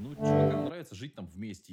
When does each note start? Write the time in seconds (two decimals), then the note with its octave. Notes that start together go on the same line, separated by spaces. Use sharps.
0.18 G2 D3 A3